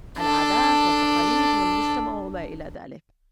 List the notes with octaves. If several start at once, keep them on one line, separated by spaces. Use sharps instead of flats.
D4 A4